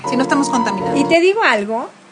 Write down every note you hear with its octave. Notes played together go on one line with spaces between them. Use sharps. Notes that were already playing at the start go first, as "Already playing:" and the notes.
D3 F#3 A#3 C#4 F4 B5
A#5
B5
D3 F#3 A#3 C#4 F4 A#5